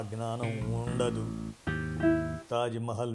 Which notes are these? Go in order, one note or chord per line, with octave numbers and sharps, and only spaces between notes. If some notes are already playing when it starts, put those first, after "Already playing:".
A2 C3
A#1
A1
D#2 G#2 G4
E4 G4